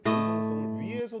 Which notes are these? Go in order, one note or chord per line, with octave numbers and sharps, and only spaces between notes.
A2 A3 D#5